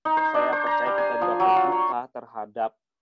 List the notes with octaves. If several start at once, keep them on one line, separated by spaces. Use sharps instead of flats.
D#4
C5
D4
C5
A#5
G3
G#5
F3
F#3
F4
C#5